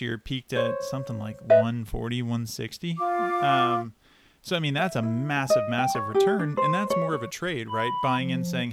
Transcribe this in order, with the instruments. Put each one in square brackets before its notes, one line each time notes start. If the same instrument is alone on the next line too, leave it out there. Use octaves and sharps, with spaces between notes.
[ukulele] C5 C#5
B4 D#5 E5
[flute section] F4 D6
[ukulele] E5
E4
G#5
D#5
G5
C#5
G4
D4
C5
C#5
C#5
[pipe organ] B5
F3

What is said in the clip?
year, peaked at something like 140, 160. Um, so, I mean, that's a massive, massive return. And that's more of a trade, right? Buying in, saying,